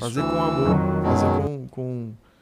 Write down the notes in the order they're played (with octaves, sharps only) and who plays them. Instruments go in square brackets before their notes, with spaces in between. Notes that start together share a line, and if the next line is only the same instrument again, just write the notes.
[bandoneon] D2 E3 E6
[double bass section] F2 D#3 F#3
[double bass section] F#2 G#3 [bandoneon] B2 D#3 F#3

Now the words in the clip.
Fazer com amor, fazer com, com.